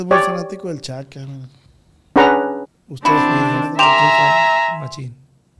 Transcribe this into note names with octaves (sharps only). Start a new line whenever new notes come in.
G4 C#5 D5
C#4 D4 G#4 B4 F#5 A#5
C4 D4 E4 F#4
G4 A#4 E5 G#5 A#5 C6 E7 F7